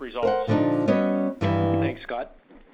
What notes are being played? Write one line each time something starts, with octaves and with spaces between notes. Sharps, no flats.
A#4 C5 F#5
A#2 D3 F3 A#3 D4 D#4
G3 B3 C#4 F#4 C#5 D#5
G2 D#3 E3 G3 B3